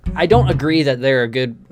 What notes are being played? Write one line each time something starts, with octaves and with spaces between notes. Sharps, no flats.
F#3
D2 C3
C#3